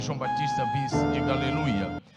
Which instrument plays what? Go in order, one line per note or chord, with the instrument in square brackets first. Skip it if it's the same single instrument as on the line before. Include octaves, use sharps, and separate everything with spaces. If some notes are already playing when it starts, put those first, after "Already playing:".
Already playing: [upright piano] B1 B2 G#3 C4
[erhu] G#5
[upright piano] E1 E2 D3 A3 D4 [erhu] F5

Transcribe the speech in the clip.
João Batista visse. Diga aleluia.